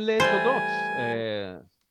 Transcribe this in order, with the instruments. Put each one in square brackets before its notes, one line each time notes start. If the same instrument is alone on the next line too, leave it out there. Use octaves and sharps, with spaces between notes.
[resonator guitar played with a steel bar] E3 G3 A3 [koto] C5 [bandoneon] G#5